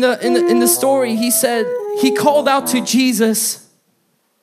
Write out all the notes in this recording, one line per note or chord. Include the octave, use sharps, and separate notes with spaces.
F4
B2
E5
B4
G#4
D2
E2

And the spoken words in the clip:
the, in the in the story, he said he called out to Jesus.